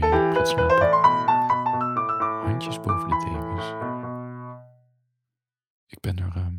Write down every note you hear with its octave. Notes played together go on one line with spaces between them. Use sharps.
A4
E3 G4
E3 B4
E3 B4
C5
A2 D5
C6
B2 B5
B2 A5
B2 B5
A5
B2
E6
A2 D6
E6
A2 D6
E3
A2
E3 D6
E3 B5
A2
A2
B2
B2